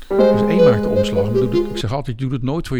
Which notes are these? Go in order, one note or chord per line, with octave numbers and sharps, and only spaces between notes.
G3
G#3 C5
B4
C5
B4
G4
F4